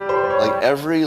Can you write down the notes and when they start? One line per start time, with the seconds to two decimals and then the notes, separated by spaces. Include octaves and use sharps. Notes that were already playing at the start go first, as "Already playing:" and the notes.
Already playing: G3 G4
0.09 C5
0.30 C#5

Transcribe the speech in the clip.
Like every